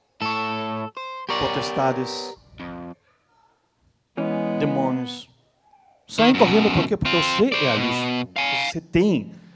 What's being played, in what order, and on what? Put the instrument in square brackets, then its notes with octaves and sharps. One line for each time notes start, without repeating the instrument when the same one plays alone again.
[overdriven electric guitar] A2 C#5 [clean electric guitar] A4
[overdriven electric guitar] C5
[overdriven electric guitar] B3 C#5 [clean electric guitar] G4 A#4 D5
[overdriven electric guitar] F2
[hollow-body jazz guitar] E3 C#4 [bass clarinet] G#3 [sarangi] B3
[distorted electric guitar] D#3
F#2 B2
C4 F4
C5 D5
B2
F5 G#5